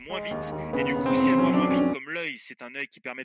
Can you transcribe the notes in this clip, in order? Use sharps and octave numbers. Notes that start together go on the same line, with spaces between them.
G#3
D#2
D#2
C#3 B3
E1
C4
E3
F#3 C#4
D4
F2
C#4